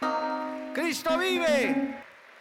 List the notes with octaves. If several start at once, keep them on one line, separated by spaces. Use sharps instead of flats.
F#3 A#3 C4 D#4
C4
C4
A#3
C4
C#4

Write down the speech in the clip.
Cristo vive.